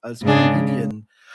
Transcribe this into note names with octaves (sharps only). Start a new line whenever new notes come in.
G#2 C#3 G#3 D4 G#4